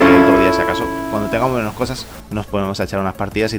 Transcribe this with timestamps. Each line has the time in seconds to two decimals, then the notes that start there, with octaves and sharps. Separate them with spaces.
0.01 C#4 E4 F4 A4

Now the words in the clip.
otro día, si acaso, cuando tengamos menos cosas, nos ponemos a echar unas partidas y